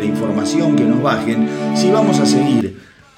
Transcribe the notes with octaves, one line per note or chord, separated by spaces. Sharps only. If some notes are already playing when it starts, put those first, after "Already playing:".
Already playing: D3 A3 E4
D3 A3 D4 F#4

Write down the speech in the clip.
la información que nos bajen, si vamos a seguir